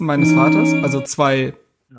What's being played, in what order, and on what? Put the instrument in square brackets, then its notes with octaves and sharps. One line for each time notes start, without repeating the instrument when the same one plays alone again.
[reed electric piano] E3 [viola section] C#4 [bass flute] D#4 [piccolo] D7